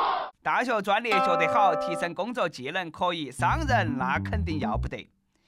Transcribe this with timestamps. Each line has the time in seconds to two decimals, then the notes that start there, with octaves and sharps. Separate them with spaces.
1.12 C4 D5
3.39 B2
3.51 B1
3.69 A2
3.88 B3
4.01 F#3
4.16 G2
4.33 E2
4.50 G2
4.63 A3
4.74 B1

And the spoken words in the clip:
大学专业学得好，提升工作技能可以，伤人那肯定要不得。